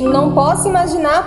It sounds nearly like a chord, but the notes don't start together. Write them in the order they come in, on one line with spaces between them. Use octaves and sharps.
F#4 D4 C#3 F3 B3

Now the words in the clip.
não posso imaginar